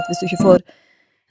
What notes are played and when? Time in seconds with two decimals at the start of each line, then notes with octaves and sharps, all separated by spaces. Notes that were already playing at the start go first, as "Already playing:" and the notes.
Already playing: F5
0.40 E3 G#3 B3 D4